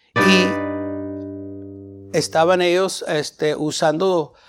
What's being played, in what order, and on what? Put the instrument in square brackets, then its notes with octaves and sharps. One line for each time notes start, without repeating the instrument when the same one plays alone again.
[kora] G2 D#4 B4 D5